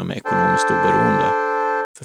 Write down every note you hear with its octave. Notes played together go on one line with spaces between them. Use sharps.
D4 A4 C5 G5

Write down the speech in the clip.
och med ekonomiskt oberoende. För